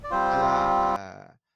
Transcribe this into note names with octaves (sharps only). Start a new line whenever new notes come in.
D5
G3 C4 F4 C5